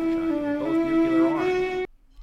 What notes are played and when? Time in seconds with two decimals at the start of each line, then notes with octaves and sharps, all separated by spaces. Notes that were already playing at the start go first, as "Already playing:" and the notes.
Already playing: E4
0.30 D4
0.65 E4
1.39 F#4